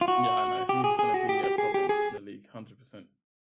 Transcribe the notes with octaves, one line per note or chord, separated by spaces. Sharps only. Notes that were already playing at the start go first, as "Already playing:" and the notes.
F4
F#4
G4
G#4
G#4
F#4
G4
G4
G#4
G4
G#4